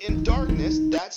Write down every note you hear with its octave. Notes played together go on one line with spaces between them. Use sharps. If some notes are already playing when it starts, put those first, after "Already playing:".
D#4
D#4
D#4